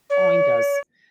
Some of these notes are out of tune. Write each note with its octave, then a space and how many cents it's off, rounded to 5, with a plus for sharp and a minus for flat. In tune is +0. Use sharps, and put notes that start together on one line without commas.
C#5 +40